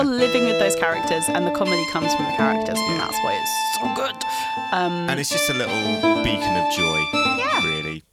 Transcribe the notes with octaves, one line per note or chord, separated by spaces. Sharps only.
E3 E5
E3
G3 A5
D4
D4
C6
D4 A5
C4
A3
C6
A5
C4
A5
C4
D4 D5
C4 G5
A3
E4
D4
D4
A5
D6
D4 E6
C4
D6